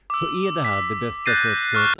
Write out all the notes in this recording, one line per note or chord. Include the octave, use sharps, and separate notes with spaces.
D6 E6
B6
F#6 G6 A6 A#6 C7 D#7
C#6 D6 F6 F#6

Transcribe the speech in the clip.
så är det här det bästa sättet